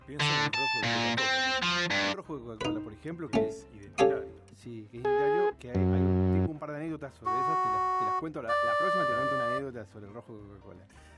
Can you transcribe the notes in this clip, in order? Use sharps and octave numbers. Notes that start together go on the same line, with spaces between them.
D3
A5
A#2
C4
F3
G2
D#4 B4
A3 C#4
C#4 G4 A4 C#5 F5 D#6
G#4
F#2
F#4
D5